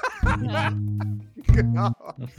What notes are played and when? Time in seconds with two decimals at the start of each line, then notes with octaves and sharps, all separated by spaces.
0.23 G#2
1.49 A#2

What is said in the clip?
Ja. Genau.